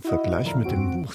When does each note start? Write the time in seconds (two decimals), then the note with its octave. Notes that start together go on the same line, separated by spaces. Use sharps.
0.04 E4 F#4 D#5
0.44 D3 F3 E4 A#4
0.64 F2 C4 F#4 D7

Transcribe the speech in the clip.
Vergleich mit dem Buch,